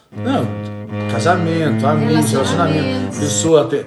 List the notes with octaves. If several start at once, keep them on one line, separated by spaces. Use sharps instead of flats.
G#2
G#2
A2
G2
G#2